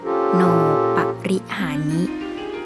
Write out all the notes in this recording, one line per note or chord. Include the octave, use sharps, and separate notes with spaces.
C#4 F4 G4 A4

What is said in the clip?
โนปริหานิ